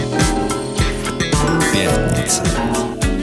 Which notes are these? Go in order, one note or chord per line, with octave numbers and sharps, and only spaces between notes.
D#4 G4 G5
C3
E2 B2 D#3 A3 C4 D4
A4 B4 C#5 D#5 F#5
F#3 F4
G2 A#2 G#3 A#5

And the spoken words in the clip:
Пятница.